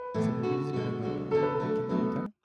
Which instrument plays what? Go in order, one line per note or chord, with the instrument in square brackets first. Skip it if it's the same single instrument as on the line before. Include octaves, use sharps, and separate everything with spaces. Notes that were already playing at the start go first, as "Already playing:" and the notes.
Already playing: [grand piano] B4
[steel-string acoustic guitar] A2 E3 B3 [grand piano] A4
[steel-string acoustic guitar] D3 G#3 B3 F#4
D3 G#3 B3 F#4
D3 G#3 B3 F#4
[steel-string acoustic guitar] D3 G#3 B3 F#4 [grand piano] A4
[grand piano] B4
A4
[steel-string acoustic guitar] D3 F#3 A3
[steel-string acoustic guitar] D3 F#3 A3 [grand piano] B3